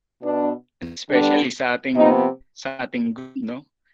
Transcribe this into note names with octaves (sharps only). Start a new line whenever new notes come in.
B2 B3 D4
D3 G3 B3 D4
C3 F3 B3 D#4